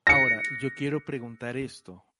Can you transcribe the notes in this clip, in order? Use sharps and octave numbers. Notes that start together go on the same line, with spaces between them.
A#6 C#7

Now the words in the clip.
Ahora, yo quiero preguntar esto.